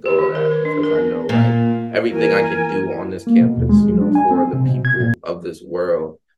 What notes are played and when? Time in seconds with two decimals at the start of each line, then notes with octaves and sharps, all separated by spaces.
0.06 G4
0.19 D#3
0.35 A#4
0.51 B4
0.65 D4
0.83 A#4
0.96 B3
1.29 A#2
2.12 E3 A#3 A#4 G#5
3.27 A#3
3.41 B2
3.58 D#2
3.69 G#3
3.89 F#3
4.01 D4
4.15 G#5
4.31 C4
4.53 C3
4.66 B2
4.85 G#6
5.00 A#2